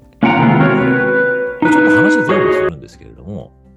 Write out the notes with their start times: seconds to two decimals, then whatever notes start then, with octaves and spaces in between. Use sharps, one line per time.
0.23 A#3 C#4 F4 F#5 G5 A#5
0.38 C3 D#3 G#3 B3 E4 F4
0.60 C4 F#4 A#4 C#5
0.78 B4
1.62 D#4 B4
2.29 F#4 G#4 C#5 D#5